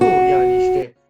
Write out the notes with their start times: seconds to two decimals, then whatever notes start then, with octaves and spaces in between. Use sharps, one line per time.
0.01 F#4